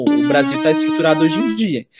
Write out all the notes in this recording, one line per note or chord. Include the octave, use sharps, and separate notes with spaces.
D4
C#4
D#4
E4